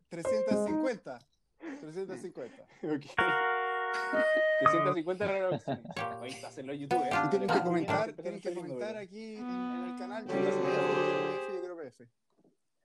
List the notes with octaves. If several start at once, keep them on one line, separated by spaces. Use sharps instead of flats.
C5
G#3
D#4
F#4 A#4 F5
D#5
D3 D#6
A#2 G4 C#5
B3
D4 F4 G4
B2 F3
A2 D#3 D4
B3
D3 F#3 G3 G4
G4 G#4 C5